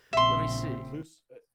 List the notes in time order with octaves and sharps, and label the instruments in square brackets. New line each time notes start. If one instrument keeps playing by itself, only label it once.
[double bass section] A#1 C#3 C4 [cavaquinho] E5 C6